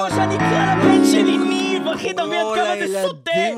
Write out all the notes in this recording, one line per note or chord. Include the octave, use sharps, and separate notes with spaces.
G#1 G#2 E5 A#5
A1 A2 E3 F#5 A5 A#6
G#3 A3 C#4 D#4 F4 F#4
D6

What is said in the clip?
כמו שאני אקרא לא לבן שלי ניב, אחי, לקרוא עד כמה זה סוטה?